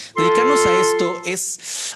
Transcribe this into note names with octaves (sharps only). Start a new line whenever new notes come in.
F4 A4 C6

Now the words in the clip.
dedicarnos a esto es.